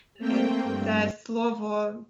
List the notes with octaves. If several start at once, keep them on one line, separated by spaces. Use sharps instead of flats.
A3 A#3 C4 G5
G2